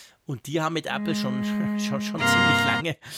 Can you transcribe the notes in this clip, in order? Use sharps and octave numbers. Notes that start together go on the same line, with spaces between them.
G#3
G2 C3 A#3 F5 A#5 C6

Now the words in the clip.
Und die haben mit Apple schon, schon, schon ziemlich lange,